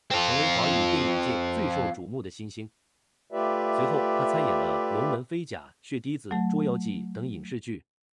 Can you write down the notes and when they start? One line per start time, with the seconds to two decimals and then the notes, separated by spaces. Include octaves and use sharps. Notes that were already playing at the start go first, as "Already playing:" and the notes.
0.11 C4 F4
3.32 A3 F4 G4 B4 D5 E5
6.31 F#3 A3